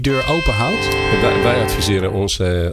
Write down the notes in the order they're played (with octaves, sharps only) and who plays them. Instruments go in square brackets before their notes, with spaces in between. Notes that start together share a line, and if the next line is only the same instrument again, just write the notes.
[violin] C5
[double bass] C2 G2 [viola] D3 G4